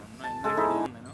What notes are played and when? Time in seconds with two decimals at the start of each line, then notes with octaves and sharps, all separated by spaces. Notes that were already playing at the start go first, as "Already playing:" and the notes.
0.23 A5
0.44 G#3 A4
0.57 D#4 E4 G#4